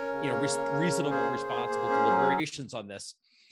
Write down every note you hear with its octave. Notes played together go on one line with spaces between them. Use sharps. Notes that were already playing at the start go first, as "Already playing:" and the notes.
Already playing: C#4 A#4 C#5
C#3
A#3
C#4
C#3
C#4
A#3 G#4 C5
A#3
A#3
A#3
C#4
F#3
G#4